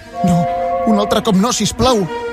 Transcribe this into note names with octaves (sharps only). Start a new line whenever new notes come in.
C5 F5 C#6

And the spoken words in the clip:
No, un altre cop no, si plau.